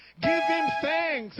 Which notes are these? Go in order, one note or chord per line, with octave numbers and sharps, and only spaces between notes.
E5 G#5